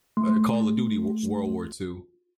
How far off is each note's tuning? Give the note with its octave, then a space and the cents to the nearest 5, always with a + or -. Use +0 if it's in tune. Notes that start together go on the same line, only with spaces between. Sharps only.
A3 -15 C6 +0